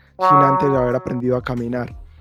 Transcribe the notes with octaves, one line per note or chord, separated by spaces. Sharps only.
F#3